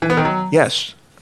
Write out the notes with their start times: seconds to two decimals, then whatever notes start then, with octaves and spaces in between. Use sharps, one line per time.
0.02 E3
0.10 B3
0.17 D#3
0.25 F#3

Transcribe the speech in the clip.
Yes.